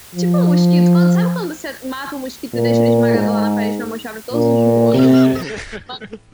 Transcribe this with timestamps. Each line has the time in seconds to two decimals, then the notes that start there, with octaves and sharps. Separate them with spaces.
0.15 F3
2.54 A#2
3.14 G#2
4.33 A#2
4.93 C3